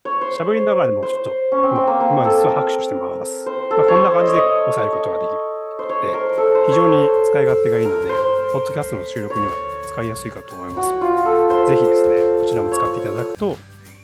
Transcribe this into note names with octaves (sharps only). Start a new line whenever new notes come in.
C#5
C5
C#5
C5
C#4
C4
C4
A#3
A#3
A4
A#4
C5
A4
C#5
C5
D#5
C#5
D#5
D#5
C5
C#5
C5
A#4
A4
C5
C#5
C5
A#4
C5
C#5
F#4
F4
A4
C5
C#5